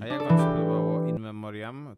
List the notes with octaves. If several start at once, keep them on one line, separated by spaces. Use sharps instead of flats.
D4
A4
E3
G4